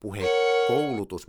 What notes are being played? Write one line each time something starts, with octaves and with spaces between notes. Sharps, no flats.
A#4 C#5 F#5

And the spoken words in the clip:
puhekoulutus,